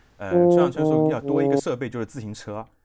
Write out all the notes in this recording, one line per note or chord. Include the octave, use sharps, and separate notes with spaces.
F3
D#3
C#3